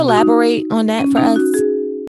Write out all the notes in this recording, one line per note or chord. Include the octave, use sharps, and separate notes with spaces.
F#4
D#4
C#4
D#4
F#4
G#4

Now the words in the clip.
elaborate on that for us?